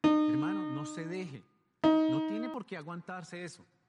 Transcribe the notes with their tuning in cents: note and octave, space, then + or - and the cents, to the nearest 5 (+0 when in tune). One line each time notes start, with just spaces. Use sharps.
D#4 -35
D#4 +20